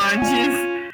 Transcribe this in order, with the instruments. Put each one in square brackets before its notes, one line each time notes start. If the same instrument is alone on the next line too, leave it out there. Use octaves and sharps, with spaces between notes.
[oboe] C#4 [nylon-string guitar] C#5
[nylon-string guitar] F4 G#5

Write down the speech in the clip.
antes